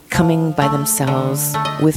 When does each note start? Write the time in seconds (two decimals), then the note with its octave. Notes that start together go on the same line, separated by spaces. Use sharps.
0.14 F3
0.62 A3
1.07 D3
1.54 A3
1.65 D#5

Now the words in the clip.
coming by themselves with